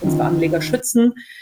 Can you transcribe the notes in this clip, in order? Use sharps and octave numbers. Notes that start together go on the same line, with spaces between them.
D3 D#3 C#4 F4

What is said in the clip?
unsere Anleger schützen.